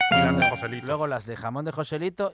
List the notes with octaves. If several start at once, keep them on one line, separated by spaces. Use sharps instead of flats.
F#5
F2 C#3 F3 A3 F5
G5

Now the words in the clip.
Y las de Eh, Joselito. luego las de jamón de Joselito.